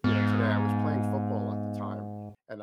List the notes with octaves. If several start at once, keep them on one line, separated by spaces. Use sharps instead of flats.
G#2 B3